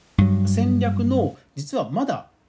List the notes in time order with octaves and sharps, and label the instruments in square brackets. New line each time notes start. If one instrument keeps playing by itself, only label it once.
[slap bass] G2 F#3